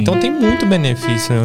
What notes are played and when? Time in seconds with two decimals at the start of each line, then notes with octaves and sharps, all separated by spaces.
0.12 F4
0.43 E4
1.02 E4